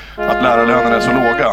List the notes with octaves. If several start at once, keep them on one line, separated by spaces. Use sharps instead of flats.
G#3 F4
A#3 F4
G#3